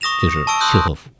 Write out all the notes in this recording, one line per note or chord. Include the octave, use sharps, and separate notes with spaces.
C#6 D#6 A#6 E7 F7
A5 C#6 E6 D7
C6 D#6 E6 F#6 G6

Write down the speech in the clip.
就是契诃夫。